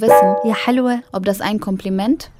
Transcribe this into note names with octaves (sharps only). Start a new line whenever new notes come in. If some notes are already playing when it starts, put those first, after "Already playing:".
B4 D5 G#5